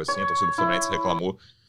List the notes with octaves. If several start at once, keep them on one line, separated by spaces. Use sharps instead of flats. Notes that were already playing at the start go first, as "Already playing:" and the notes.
C#5
E4